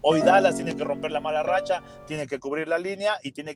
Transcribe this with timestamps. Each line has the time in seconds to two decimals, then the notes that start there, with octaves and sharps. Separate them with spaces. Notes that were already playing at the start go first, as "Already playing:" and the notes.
0.11 D#5
0.21 C#3 F#3 A#3 C#4 E5
1.47 D5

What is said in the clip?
Hoy Dallas tiene que romper la mala racha, tiene que cubrir la línea y tiene